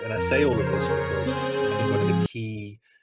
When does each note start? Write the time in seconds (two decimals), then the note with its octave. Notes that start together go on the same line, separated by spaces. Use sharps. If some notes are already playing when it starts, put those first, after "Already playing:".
Already playing: A#4
0.16 F2
0.52 C#3 C#5
0.59 C5
0.67 A#4
0.73 G#4 C5
0.89 C#3 A#4 C#5
1.26 C4 G#4 C5
1.64 G#2
2.00 F3 G#4